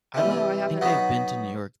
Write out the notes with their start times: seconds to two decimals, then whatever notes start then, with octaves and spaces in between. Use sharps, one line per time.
0.15 C3 E3 G3
0.81 F#3 B3 D#4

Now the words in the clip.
I don't no, I haven't. think they've been to New York.